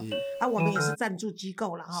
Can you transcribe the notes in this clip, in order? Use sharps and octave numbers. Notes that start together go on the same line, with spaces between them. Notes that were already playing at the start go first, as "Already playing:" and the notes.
C#5 E7 F#7
E3 D#7 E7
D3 E6 F6 G6